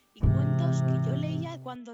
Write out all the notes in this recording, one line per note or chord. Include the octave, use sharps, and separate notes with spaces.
G#2 C3 E3